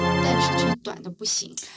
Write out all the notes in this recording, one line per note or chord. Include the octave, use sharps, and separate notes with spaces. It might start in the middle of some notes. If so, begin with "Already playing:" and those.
Already playing: F2 C#3 F3 A5 C6